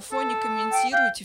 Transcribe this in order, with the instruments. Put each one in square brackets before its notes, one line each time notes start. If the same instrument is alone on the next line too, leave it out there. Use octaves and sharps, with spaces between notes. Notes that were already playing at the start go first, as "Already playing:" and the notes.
[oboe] A4
[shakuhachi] G5
[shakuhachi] F5 [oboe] G5